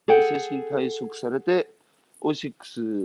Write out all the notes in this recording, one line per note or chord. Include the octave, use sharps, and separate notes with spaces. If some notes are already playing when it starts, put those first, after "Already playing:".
G#4 A4 F#5 G5